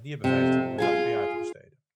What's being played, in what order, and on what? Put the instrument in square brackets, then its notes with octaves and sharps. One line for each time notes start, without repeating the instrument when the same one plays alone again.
[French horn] F2 [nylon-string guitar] C3
[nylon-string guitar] F4 F5 G#5 [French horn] G#4